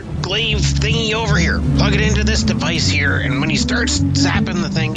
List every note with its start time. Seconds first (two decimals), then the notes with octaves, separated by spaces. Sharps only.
0.13 E2 D3
0.52 C#2 C#3
0.89 E2 D3
1.28 D2 D3 E3
1.40 G3
1.53 B3
1.66 C#3 B3
1.70 C#2
1.78 E3
1.92 E3
2.04 C#2 F#3
2.08 B2
2.23 A3
2.42 E2 B2 A3
2.55 E3
2.68 F#3
2.81 F#2 D3 C#4
3.00 C#4
3.19 C#3 D4
3.22 E2
3.29 C#4
3.39 G3
3.48 A3
3.57 D2 B3
3.61 D3
3.71 B3
3.83 D4
3.95 F#2 C#4
4.00 C#3
4.16 C#4
4.34 E2 D3 A3
4.53 G3
4.77 B2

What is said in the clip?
glaive thingy over here. Plug it into this device here, and when he starts zapping the thing,